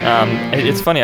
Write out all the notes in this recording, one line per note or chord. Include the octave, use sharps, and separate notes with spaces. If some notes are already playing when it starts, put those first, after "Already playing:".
A#2 F3
G3
F3
A#2
G3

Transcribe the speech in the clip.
Um, it's funny.